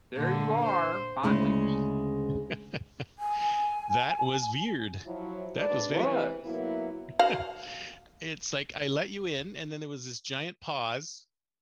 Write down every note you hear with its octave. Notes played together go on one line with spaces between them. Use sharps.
A#2 D3
C5
D2 C#3 G#3 E4
G#5
F3 F#3 E4
G#2 D4 B4 D5
C3 E3 B4
F#3 A#3 B3 E4
F#4 F5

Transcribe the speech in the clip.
There you are, finally. that was weird. That was it very. Was. it's like I let you in, and then there was this giant pause,